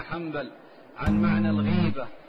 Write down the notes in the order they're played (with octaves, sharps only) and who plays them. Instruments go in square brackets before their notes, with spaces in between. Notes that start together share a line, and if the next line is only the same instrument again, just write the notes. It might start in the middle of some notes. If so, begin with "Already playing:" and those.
[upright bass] G#2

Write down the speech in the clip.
حنبل عن معنى الغيبة.